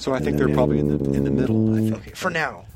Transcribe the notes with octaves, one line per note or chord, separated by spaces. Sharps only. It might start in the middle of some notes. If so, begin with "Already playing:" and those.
D2
C#2
A2